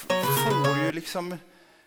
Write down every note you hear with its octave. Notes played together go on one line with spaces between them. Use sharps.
F#3 C#5
C#3 B4
A#4
C#3 B4
C#4 C#5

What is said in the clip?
får ju liksom,